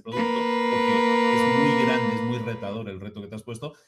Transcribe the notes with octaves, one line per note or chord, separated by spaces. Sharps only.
A#3 B4